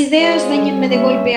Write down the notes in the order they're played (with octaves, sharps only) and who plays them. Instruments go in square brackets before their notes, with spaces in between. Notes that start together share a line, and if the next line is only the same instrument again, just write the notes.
[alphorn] G#3 [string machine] F4 C#5 D#5 [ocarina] C5
[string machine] G3 [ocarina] A4 [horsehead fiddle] G#5
[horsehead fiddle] A#3 E5 [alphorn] C#4 [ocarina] B4